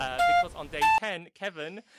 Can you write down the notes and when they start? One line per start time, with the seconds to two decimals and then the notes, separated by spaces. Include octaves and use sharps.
0.19 F5
0.81 A5